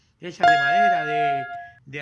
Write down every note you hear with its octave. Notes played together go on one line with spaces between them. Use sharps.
F5 G#6